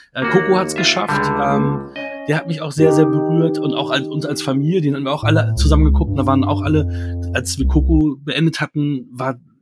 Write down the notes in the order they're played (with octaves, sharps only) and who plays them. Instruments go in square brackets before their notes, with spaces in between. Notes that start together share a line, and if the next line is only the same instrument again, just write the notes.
[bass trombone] D#2 [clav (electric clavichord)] A#3 F#4
[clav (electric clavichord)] F4 E5
[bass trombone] C#2 [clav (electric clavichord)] D3 G3
[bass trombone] C#4 [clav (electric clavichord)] D#5
[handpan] D#3 D#4 G4
[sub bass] A2
C#2
G2
F2
C2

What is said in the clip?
Äh, Coco hat's geschafft. Ähm, mhm. Der hat mich auch sehr, sehr berührt und auch als, uns als Familie, den haben wir auch alle zusammen geguckt. Da waren auch alle, als wir Coco beendet hatten, war,